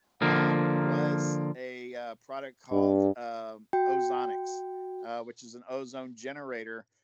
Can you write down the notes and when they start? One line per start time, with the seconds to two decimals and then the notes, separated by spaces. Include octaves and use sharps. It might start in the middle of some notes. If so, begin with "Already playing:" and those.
0.22 D3 F3 A#3
2.72 G2
3.73 F#4 G5